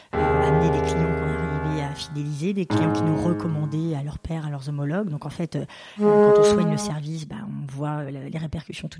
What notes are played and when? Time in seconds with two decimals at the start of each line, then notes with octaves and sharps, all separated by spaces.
0.13 D#2 C3 G#3
2.70 G#2
5.97 G#3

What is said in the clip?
euh, amenait des clients qu'on arrivait à fidéliser, des clients qui nous recommandaient à leurs pairs, à leurs homologues. Donc, en fait, euh, quand on soigne le service, bah, on voit les répercussions tout